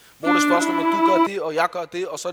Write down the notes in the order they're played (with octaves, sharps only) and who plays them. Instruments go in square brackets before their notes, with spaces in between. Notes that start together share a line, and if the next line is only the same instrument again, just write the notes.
[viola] D4
E4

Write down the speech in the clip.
hvor det spørgsmål om, at du gør det, og jeg gør det, og så er